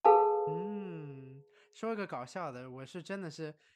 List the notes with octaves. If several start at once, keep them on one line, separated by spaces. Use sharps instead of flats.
G#4 A4 B4 F5 G#5 A5